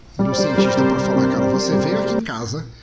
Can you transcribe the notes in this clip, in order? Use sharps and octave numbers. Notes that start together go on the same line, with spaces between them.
G3 D5
C5
G3
A#4
G3 G4 C5
C3
C3
C3
C3
G3
G3
G3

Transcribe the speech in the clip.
do cientista para falar, cara, você veio aqui em casa,